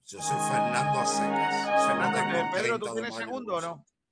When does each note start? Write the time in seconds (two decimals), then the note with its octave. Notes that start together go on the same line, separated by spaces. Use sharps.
0.19 D#3 G#3 C#4 D#5 G#5
0.94 D#3 G#3 C#4
1.32 F#5 A#5
1.68 D#3 G#3 C#4 D#5 G#5
2.05 F#5 A#5